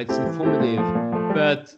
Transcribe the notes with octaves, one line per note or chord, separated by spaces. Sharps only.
A3 C4 E4 G4
E3
A3 C4 E4 G4
A#2
F3 A3
A#2
F3 A3
G3